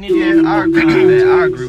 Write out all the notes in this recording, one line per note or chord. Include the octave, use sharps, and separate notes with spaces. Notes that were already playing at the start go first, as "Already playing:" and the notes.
F#4
E4
E4
E4
E4
F#4